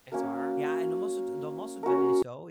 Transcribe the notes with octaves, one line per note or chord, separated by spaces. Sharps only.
A#3 C#4 F#4 A#4
C#4 F#4 A#4